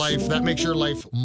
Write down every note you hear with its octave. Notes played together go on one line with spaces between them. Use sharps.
C#2 B2 G3
A#3
B3
D4
E4
E4